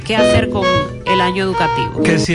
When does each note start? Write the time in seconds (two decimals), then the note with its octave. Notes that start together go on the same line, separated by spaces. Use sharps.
0.17 B2 G#3 B3 F4 B4 D#5
0.62 C#5
1.07 B4
1.53 A#4
1.97 G#3 D#4 A#4